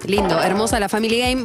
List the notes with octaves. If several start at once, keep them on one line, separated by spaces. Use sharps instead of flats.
D4
D#3
A3
D#4
G3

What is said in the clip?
lindo, hermosa la Family Game.